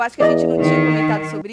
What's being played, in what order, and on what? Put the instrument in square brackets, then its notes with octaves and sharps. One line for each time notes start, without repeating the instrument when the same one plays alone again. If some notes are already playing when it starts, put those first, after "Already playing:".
[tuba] E2 [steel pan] D5 D#5
[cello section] D#3